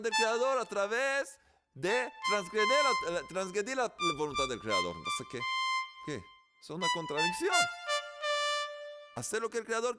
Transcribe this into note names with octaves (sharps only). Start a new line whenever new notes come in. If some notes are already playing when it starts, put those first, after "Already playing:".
A5
A5
C6
C6
D6
D6
C6
D6
C6
B5
A5
F5
D5
D5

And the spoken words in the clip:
del Creador a través de transgredir la, voluntad del Creador. Entonces, ¿qué? ¿Qué? Es una contradicción. Hacer lo que el Creador